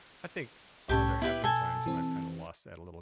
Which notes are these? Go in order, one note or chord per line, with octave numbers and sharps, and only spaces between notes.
C2 A2 C#4 G4 A4 C#5
B3 E4 G4 B4
B2 A4 G#5
E3 C4